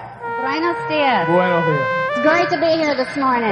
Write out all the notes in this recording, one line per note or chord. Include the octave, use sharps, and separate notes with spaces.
A#4
A#4
B4
C5
D5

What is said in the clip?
Buenos dias. Buenos días. It's great to be here this morning.